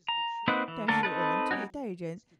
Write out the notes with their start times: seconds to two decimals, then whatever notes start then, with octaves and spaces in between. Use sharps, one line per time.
0.08 A#5
0.48 A#3 C4 D#4 B4 F#5
0.68 E3
0.88 D3 A3 A#3 A4 A#4
1.03 C4 D#4 A4 B4
1.51 G3 A#3 C#4 D#4 F#4